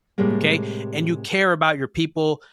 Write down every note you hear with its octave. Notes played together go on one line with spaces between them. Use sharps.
A2 C3 G3 G#3 A#3